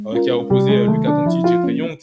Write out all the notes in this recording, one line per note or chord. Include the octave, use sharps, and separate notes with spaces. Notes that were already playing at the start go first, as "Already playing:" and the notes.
Already playing: G#3
C#4 F4 A#4
C3 G3
G#3
D#3 F#3 A3
D4
F3 E4
F4
A#3 C#4